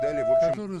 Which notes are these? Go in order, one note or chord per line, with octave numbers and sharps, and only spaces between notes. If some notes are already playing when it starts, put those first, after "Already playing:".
Already playing: E5